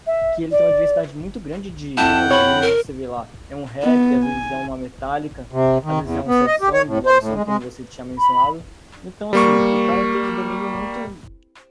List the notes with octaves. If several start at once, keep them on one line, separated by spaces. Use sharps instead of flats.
E5
D5
F2 E4 F#5 G5 A5
C#5 B5
A#4
B3
G#5
C3
D#3
E2
B3
D#5
G4
C#5
A2
C5
A2
G#3
G#3
B5
G3 A#3 C#6